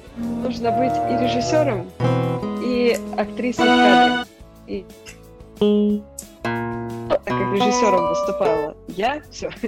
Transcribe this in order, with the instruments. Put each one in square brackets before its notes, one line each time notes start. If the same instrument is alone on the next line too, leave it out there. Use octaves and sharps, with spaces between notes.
[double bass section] F1 [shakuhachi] A#3
[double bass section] D#2 A#2 [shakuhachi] F5
[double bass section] B2
[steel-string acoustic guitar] B2 E3 C4
G#3
[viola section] B3 F#5 [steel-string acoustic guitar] E4
[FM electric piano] G#3
[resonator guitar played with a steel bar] A#2
B2
B3
D5
A4